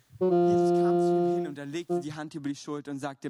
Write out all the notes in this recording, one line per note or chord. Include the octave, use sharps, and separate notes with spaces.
F#3
F3
F3